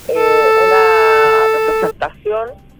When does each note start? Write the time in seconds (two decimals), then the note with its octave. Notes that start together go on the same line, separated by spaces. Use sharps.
0.17 A4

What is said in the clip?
una representación,